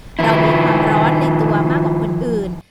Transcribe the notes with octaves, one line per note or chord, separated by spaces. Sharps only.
D#3 F3 E4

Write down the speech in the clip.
เรามีความร้อนในตัวมากกว่าคนอื่น